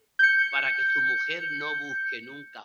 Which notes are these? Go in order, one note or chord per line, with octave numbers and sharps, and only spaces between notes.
G6 C#7